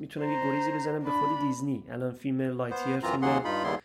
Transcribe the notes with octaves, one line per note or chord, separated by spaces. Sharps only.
C5 A#5
D4 B5
B3 C5
F#2 E3 C4 F4 A#5
D#2 F#3 A#3 G#4 F#5 C6
G2 D#4 F4 B5
D#2 C#3 G3 B3 E4 C6